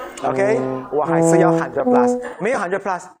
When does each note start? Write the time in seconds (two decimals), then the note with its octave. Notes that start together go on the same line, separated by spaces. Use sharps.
0.24 C3
1.07 E3
1.86 B3